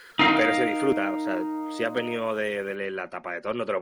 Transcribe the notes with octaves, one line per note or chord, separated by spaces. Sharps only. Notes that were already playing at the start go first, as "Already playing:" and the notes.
D#4 A#4 F5